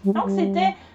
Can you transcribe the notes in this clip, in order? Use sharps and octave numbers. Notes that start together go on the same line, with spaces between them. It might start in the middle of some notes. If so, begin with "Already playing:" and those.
G3
A3
G3